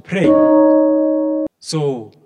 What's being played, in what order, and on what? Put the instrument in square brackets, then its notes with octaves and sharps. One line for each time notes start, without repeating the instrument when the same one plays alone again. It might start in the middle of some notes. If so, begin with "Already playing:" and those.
[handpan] D#4 C#5